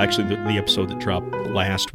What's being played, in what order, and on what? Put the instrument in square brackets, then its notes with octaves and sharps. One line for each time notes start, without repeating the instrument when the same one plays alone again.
[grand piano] G#2 [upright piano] F4
[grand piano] G#2
[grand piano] D#4 [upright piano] G#4
[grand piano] B3
B2
G4
[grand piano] G3 [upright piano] B4
[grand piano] D4